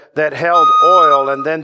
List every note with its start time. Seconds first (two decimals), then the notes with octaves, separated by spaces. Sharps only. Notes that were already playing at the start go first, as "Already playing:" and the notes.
0.54 D#6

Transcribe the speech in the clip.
that held oil, and then